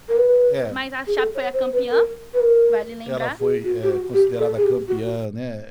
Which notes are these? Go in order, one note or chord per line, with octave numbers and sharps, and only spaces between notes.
A#4
B4
G#4
A4
C#5
C5
B4
A#4
B4
A#4
G#4
F#4
G4
F#4
G4
A4
G#4
G4
F#4